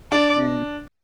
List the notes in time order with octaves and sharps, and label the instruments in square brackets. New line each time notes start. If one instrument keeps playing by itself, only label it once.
[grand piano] D4 [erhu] D5